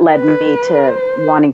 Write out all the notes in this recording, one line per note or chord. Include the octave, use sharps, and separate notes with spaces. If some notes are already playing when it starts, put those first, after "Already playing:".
B4
C5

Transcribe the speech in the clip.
led me to wanting